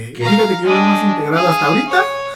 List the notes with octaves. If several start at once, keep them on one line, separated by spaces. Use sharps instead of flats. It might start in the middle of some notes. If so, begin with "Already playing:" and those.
F5 A#5
G#3 D4
G#4 F5
C#5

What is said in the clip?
Fíjate que yo veo más integrado hasta ahorita.